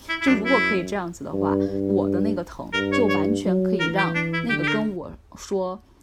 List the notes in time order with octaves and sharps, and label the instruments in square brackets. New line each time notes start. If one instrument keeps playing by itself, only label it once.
[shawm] E4
E4
[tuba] F#2 [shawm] D4
[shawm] E4
[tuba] G2
G2
[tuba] G2 [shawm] A#4
[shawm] C#5
C#5
[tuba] F#3
[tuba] E3 [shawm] A#4
[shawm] G4
D4
E4
[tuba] D3 [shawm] G4
[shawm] G4
A#4